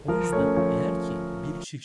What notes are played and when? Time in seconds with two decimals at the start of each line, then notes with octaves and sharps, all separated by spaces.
0.08 F3 A#4
0.33 A3 C#4 C#5
0.56 F3 C#5